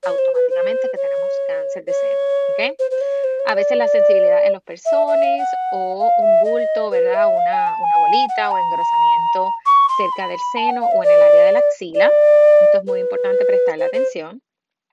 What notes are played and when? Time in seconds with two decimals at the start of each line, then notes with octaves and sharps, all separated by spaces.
0.03 C#5
0.18 C5
0.34 B4
0.50 C5
0.96 C#5
1.87 C#5
2.79 C5
2.91 C5
3.01 C#5
3.24 C5
3.40 C#5
3.55 D5
4.85 E5
5.07 E5
5.23 F5
5.38 F#5
5.99 F5
6.22 E5
6.45 D#5
6.91 B4
7.14 E5
7.37 F5
7.53 G#5
7.67 A5
7.83 G#5
8.29 F#5
8.51 A#5
9.66 C#6
9.89 C6
10.12 B5
10.57 A5
10.69 F#5
10.81 F5
10.91 E5
11.03 D5
11.94 D5
12.87 B4
13.78 C5
13.94 C5